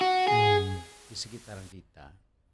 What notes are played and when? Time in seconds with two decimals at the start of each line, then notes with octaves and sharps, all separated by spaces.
0.01 F#4
0.28 G#4